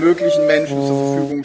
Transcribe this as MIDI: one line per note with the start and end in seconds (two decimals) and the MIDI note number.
0.21 0.63 74
0.68 1.26 49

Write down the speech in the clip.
möglichen Menschen zur Verfügung